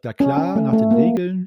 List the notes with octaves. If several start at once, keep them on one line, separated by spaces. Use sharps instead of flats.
C#4
C#4
A3
A3
A#3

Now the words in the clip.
da klar nach den Regeln,